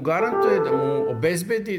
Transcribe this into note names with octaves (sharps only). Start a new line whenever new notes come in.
A4
G4
B4
A4
A4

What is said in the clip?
garantuje, da mu obezbedi,